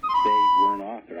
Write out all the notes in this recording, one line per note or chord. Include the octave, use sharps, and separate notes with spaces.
D#6
C6
B5